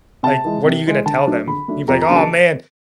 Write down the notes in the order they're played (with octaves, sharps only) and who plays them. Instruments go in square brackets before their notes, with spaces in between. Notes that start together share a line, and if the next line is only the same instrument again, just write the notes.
[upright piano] C3 A5
E3 G#3
C3
E3 G#3
D3 A5
F#3 A3 D4
D3 B5
F#3 A3 D4
F2 A#5
A#5
C#3 F#3 A#3 D4
A5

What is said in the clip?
Like, what are you gonna tell them? You'd be like, oh man,